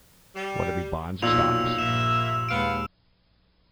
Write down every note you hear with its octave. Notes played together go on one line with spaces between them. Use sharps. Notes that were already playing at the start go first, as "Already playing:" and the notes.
G3
B1 F2 A#2 D#4 E6 F7
A#1 G2 A#3 E5 E7
D#2 G#3 B3 F5 D7